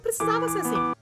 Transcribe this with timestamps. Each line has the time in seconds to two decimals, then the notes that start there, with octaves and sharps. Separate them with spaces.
0.20 E3 D6
0.48 D6
0.65 B3
0.75 D6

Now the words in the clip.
precisava ser assim.